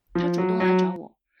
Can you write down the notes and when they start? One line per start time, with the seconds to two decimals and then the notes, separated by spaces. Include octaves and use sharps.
0.15 F3
0.38 F#3
0.60 F#3